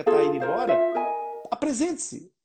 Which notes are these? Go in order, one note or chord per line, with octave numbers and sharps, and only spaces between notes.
F4 G#4 A4 F5
F4 A#4 C5 F5
F4 E5
A#4 D#5 G#5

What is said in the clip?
está indo embora, apresente-se,